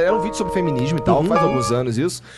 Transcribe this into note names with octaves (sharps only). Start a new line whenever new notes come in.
D#4 A#4 C#5
D#5
C#5 G#5 D6